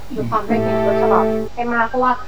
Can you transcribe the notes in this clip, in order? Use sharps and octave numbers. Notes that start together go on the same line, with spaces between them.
A2 A3 G4 A4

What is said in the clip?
มีความใกล้เคียงกับต้นฉบับให้มากเพราะว่า